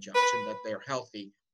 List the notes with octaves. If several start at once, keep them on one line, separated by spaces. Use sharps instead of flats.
B4